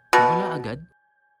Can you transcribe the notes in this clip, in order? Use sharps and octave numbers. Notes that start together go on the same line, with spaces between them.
B2